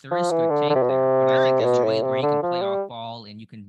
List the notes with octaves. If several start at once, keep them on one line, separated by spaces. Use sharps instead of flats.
F3
E3
D3
D3
C3
B2
C3
A2
B2
A2
C3
D3
F3
G3